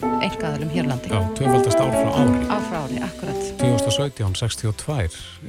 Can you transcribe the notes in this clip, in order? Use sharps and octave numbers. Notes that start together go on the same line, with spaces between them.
B2 A4
A3
B2
A3
B2 G4
E4
A3
C#4
B2 B3
A3
B2
G3
B2 C#4